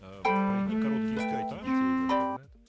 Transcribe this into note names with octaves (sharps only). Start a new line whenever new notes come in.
G3 A4 C5 G5 B5
A3
B4 E5 G5
C4
G4 D5 G5 B5